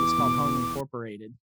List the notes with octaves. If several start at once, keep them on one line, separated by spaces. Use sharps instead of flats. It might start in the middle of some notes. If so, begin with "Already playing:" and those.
Already playing: E2 D6
B2
E2